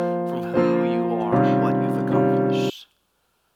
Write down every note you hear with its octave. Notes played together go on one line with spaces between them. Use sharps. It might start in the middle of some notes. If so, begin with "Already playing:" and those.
Already playing: F3 A#3 F4 C5
F3 A#3 F4 C5
C3 D#3 G3 C#4 F4
C3 D#3 G3 C#4 F4